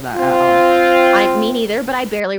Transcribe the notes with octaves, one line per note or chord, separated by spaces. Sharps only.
C4 F4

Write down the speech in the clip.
that at all. I me neither, but I barely